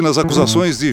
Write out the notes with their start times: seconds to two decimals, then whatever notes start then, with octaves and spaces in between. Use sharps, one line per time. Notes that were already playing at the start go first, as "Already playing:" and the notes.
0.24 E3
0.30 D3
0.36 F3
0.42 A2